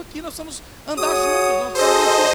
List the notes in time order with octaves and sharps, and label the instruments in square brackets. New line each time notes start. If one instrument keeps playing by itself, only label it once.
[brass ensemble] F#4 G#4 C#5 [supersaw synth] D#6
[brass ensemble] F#4 G#4 A4 [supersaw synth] C5 D#5